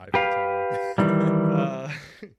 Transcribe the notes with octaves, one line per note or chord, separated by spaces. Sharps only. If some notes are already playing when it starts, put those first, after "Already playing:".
G4 B4 F5
D#3 E3 G3